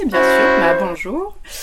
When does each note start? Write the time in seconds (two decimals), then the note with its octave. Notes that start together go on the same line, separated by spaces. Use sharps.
0.13 C#4 E4 F#4 C5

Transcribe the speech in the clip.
bien sûr. Bah, bonjour.